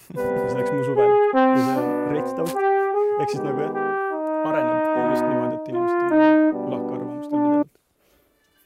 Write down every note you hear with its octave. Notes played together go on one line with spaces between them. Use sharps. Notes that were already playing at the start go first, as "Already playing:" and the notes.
C3 G3 B3 B4
B4
G#4
C4
B2 B3 D4
C4
G4
G#4
D#3 G#3 B3 G4
G4
D#4
B2 B3
F4
D#4
B2 G3 B3 D4
D4